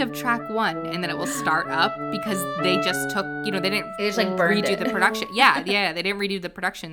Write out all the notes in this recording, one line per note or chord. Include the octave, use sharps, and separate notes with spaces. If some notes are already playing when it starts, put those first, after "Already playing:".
Already playing: D3
D5
E5
E3 E5
D3 D5
D3 C#5
C#3 E5
D3 E5
C#3 D5
D3 E5
C#3 F#5
D3 F#5
E5
F#3
G#3 E5
A3 E5
C#5